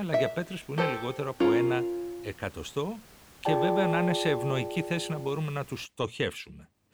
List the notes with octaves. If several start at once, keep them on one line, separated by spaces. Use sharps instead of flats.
E5
G4 A4 C5
C#4 F4 A#4
F4 G#4 D5 G5 A5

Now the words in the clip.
αλλά για πέτρες που είναι λιγότερο από ένα εκατοστό και βέβαια να είναι σε ευνοϊκή θέση να μπορούμε να τους στοχεύσουμε.